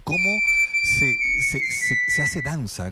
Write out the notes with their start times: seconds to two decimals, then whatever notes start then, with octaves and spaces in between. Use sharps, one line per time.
0.12 D#7
0.18 D7
0.45 D7
0.73 D7
1.00 D7
1.21 C#7
1.41 C#7
1.61 C7
1.81 B6
2.09 B6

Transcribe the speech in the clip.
¿Cómo se, se, se, se hace danza?